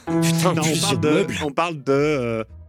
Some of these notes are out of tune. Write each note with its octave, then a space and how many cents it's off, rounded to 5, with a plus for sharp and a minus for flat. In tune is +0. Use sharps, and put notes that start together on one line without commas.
E3 +5